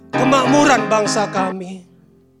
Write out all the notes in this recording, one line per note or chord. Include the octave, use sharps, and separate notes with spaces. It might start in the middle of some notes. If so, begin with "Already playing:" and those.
C#3 F3 A#3 D#4 G4
C#3 F3 A#3 D#4 G4
D#3 G#3 C4
D#3 G#3 C4
F#3 A3 C4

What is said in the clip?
kemakmuran bangsa kami.